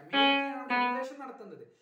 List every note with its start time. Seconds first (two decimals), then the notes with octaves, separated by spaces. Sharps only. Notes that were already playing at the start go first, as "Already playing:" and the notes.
0.13 C#4
0.70 B3